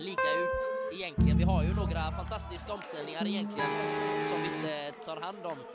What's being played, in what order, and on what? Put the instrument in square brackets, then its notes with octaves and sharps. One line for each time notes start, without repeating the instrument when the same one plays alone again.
[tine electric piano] C5
[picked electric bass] A1 D2 F3 A3
[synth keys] G#3
[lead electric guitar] D#3 G4 [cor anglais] G#4 [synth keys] B5 G#6